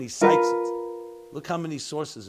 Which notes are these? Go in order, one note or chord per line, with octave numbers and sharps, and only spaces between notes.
F4 A#4 B4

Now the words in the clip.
he cites it. Look how many sources